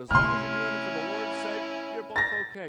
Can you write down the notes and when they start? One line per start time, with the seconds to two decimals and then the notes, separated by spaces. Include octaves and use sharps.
0.11 C3 A3 C#4 E4 C6 F6
2.16 A6 A#6